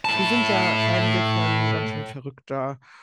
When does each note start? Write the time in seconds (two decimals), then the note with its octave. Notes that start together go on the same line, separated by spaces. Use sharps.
0.05 A2 A5